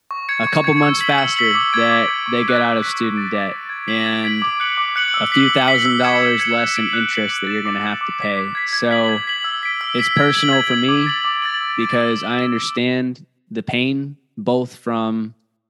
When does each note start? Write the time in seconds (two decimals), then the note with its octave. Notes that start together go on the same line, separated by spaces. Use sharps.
0.11 C#6
0.29 G#6 C#7
0.47 C#6
0.64 G#6 C#7
0.82 E6
1.00 B6 F#7
1.18 E6
1.36 B6 F#7
1.55 D6
1.72 G#6 D7
1.90 D6
2.08 G#6 D7
2.26 C#6
2.44 F#6 B6
2.62 C#6
2.80 F#6 B6
2.98 D6
3.16 A6 D7
3.34 D6
3.52 A6 D7
3.69 G#6
3.88 B6 D7 F#7
4.06 G#6
4.24 B6 D7 F#7
4.42 D6
4.60 F#6 C#7 F#7
4.78 D6
4.96 F#6 C#7 F#7
5.14 E6
5.32 B6 F#7
5.50 E6
5.68 B6 F#7
5.86 E6
6.03 G#6 C#7 E7
6.21 E6
6.40 G#6 C#7 E7
6.57 F#6
6.75 B6 D7 F#7
6.93 F#6
7.11 B6 D7 F#7
7.30 D6
7.47 A6 E7
7.65 D6
7.83 A6 E7
8.01 D6
8.19 G#6 B6
8.37 D6
8.55 G#6 B6
8.73 G#6
8.91 B6 F#7
9.09 G#6
9.27 B6 F#7
9.44 E6
9.63 B6 D7
9.81 E6
9.99 B6 D7
10.17 G#6
10.35 D7 F#7
10.53 G#6
10.71 D7 F#7
10.89 D6
11.06 A6 D7 F#7
11.25 D6
11.42 A6 D7 F#7
11.61 E6
11.79 A6 E7
11.96 E6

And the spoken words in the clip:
a couple months faster that they get out of student debt and a few thousand dollars less in interest that you're going to have to pay. So it's personal for me because I understand the pain both from